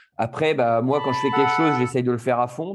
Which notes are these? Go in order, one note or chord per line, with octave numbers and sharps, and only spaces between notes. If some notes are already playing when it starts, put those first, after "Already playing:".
A5 B5
A4 F#5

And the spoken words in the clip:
Après, bah moi quand je fais quelque chose, j'essaye de le faire à fond.